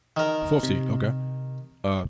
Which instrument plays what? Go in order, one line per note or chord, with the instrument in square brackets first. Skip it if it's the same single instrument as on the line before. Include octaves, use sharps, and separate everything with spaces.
[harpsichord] D#3 A#4
[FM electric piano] C3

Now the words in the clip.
fourth seed. Okay. Uh,